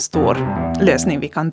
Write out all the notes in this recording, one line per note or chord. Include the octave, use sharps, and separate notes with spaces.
F2
B2
C3
G2
E2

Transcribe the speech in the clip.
stor lösning vi kan